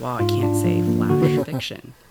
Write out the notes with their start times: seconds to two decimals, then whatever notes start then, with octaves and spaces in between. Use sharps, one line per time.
0.19 G#2 F4
0.43 D4
0.65 F3
0.87 A#3
1.10 D3 F#4